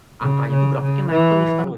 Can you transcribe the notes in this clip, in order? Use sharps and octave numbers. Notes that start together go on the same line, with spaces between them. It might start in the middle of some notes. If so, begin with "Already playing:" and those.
C#3
C#3
C#3
E3